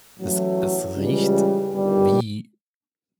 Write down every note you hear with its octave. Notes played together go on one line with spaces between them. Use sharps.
A1 A2 F#3 A3
C#2 C#3 E3 G3
G1 G2 D#3 G3